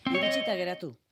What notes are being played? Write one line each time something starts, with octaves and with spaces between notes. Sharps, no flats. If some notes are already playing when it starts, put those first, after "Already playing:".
C4
C#5
D#5